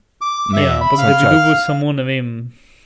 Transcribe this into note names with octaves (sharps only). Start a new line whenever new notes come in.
D6
E5
B5
F5